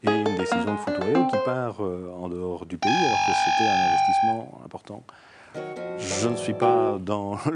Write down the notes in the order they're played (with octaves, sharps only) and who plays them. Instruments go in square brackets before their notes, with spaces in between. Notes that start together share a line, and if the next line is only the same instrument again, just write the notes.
[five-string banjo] G#4
A4
A#4
A#3
G#3
D4
A4
C4
C5
[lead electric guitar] G5 G#5
[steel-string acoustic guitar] D#3 F#3 F#4 C#5
F2 F3 F#4
G#2 D#3 E3 F#3 D5 A5
A2 E3 G#3 F#4 B4 G5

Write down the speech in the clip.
et une décision de Futureo qui part euh, en dehors du pays alors que c'était un investissement important. Je ne suis pas dans